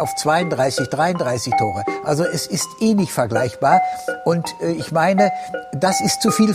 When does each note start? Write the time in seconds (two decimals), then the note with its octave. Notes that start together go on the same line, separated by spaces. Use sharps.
0.05 G5
0.42 G4
0.78 C5
1.15 C6
1.52 G5
1.88 G4
2.25 C5
2.61 C6
2.98 A#5
3.35 C5
3.72 F#5
4.08 C5
4.45 A#5
4.81 C5
5.18 F#5
5.54 C5
5.92 G5
6.28 A4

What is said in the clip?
auf 32, 33 Tore. Also es ist eh nicht vergleichbar. Und äh, ich meine, das ist zu viel